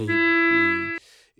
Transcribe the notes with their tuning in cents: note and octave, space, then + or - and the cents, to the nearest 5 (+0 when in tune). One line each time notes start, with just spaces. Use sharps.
E4 +25